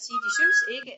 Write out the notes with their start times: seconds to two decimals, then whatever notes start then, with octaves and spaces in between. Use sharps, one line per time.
0.11 D#6
0.22 F6
0.33 G#6